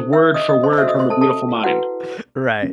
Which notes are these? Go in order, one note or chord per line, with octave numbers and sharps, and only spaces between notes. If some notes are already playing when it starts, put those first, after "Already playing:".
Already playing: D#4 A4 C5
E5 E6
D#5 D#6
D#5 D#6
C5 C6
F#4 A4 C5 E5 E6
D#5 D#6
C5 C6
A4 A5
A4 A5
E4 F#4 B4 F#5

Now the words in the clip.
word for word from A Beautiful Mind. Right.